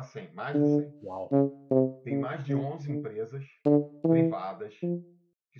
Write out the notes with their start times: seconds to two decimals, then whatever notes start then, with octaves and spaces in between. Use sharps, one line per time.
0.54 D3
1.32 C#3
1.71 C3
2.10 C#3
2.49 C#3
2.88 D3
3.66 D3
4.04 E3
4.83 F3